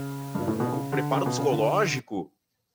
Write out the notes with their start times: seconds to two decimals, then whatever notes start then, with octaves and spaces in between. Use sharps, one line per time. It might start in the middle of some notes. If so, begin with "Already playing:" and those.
Already playing: C#3
0.35 G2
0.48 A2
0.60 B2
0.72 C#3
0.92 D3
1.12 C#3
1.26 B2
1.38 C#3
1.52 D3